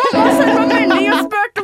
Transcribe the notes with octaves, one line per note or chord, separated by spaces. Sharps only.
C4 C#4 E4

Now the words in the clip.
mamma sendte meg melding og spurte